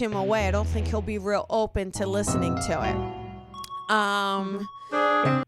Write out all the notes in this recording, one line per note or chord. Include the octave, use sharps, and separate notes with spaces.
C3
E2
G#2
A#1 F2 C3 B3 D#5 E6
F5
C2 A2 G3 F#4
C#6
D4 G#4 C5
C#3 C4